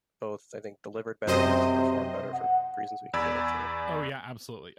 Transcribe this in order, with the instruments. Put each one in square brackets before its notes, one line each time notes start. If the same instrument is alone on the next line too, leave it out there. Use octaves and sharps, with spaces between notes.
[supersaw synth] F#2 C5 D#5 [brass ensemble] C3
[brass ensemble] F#5
[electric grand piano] E2 D5 B5 E6 G#6